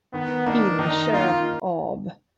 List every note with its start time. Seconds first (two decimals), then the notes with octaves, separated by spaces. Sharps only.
0.13 D#3 B3
0.46 A#3 D4 D#4
0.79 D#3 D#4
1.12 A#3 D#4 F4